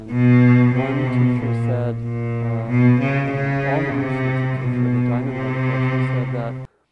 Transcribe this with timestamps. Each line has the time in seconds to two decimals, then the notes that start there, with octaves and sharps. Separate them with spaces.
0.11 B2
0.75 C3
1.07 B2
1.40 A#2
2.04 A#2
2.67 B2
3.00 C#3
3.32 C#3
3.95 C3
4.60 B2
5.23 C3